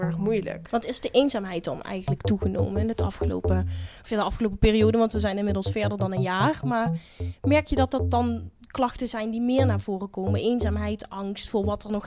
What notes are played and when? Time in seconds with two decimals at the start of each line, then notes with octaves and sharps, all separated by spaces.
0.03 E3
2.08 C#3
2.25 G2
2.42 F2
2.59 G2
2.76 F2
2.99 F2
3.21 E2
3.44 F2
4.81 G2
5.15 E2
5.49 F2
5.66 G2
5.84 G#2
6.00 A#2
6.17 C3
6.40 C3
6.63 C#3
6.86 E3
7.20 F2
7.44 G2
7.54 F2
7.77 F2
7.99 F2
9.59 G2
10.27 G2
10.61 E2
11.64 F2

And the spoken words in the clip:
erg moeilijk. Want is de eenzaamheid dan eigenlijk toegenomen in het afgelopen, of in de afgelopen periode? Want we zijn inmiddels verder dan een jaar. Maar merk je dat dat dan klachten zijn die meer naar voren komen? Eenzaamheid, angst voor wat er nog